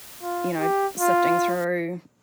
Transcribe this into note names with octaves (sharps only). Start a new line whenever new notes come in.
F4
G4
F4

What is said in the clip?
you know, sifting through